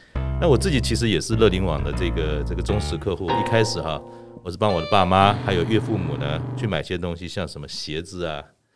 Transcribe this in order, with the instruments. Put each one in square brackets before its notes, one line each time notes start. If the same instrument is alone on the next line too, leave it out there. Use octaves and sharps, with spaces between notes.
[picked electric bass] C2
A#1
D#1
A#1
D2
[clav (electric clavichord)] A#2 B3 C4 G5 G#5 A#5
[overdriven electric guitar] D5
B2 D3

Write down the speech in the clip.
那我自己其实也是乐龄网的这个这个忠实客户，一开始哈，我是帮我的爸妈还有岳父母呢去买些东西，像什么鞋子啊、